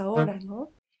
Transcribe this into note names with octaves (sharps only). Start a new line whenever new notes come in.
D#3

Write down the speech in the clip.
ahora, ¿no?